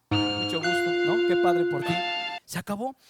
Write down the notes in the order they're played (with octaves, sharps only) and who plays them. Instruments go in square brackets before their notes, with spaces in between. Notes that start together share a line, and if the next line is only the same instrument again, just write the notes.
[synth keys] G#2 [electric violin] F6
[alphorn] F4 [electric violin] F5 [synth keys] F#6 C7
[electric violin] F5 A5